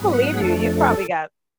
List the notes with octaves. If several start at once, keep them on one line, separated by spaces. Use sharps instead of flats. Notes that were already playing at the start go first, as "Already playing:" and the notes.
Already playing: G#2 F#3 B3
F#5
G#4
F2 F3 A3 D4 A4